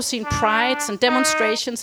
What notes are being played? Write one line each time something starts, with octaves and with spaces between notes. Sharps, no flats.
D4
D#4